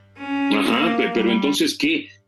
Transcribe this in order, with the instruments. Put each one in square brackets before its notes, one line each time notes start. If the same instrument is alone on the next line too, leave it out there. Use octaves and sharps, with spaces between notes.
[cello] C#4
A#3
G3